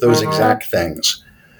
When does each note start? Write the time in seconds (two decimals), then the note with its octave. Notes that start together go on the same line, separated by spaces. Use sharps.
0.05 D#3
0.23 D#3
0.40 B3